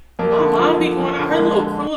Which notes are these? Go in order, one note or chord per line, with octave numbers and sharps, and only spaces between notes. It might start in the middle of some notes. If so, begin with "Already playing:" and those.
F2 A#3
D3
F3
F2
F2
D3
A#3
F2 G#3
D3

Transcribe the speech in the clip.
My mom be going out her little crew.